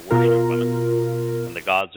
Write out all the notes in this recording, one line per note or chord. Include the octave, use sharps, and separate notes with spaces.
B2 F4 A#4